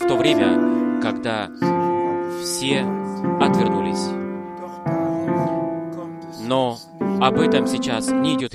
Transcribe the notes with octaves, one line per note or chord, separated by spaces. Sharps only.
F4
E4
D4
B3
F3
G3
F3
G3
F3
E3
F3
E3
G3
A3
B3
A3
C4
C4